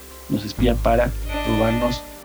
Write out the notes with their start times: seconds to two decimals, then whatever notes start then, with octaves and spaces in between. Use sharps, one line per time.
0.59 G#1
1.27 D4 D#5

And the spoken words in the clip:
nos espía para robarnos